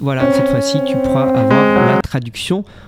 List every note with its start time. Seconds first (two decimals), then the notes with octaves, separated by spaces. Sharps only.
0.20 C4 C#4
0.72 C4
1.50 G#3
1.76 F#3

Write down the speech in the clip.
Voilà, cette fois-ci, tu pourras avoir la traduction